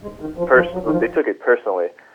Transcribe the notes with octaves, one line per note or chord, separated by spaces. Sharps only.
G#3
D#3
F3
F3
F#3
D#3
F3